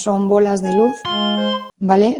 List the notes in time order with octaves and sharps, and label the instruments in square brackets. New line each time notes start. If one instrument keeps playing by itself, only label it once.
[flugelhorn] G#5
[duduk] G#3 [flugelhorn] F4 [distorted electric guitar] C6
[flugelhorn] C5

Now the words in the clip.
son bolas de luz, ¿vale?